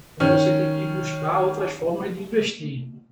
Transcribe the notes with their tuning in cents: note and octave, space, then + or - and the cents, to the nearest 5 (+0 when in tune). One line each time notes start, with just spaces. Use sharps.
D#3 +0 C#4 +0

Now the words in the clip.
Então você tem que buscar outras formas de investir.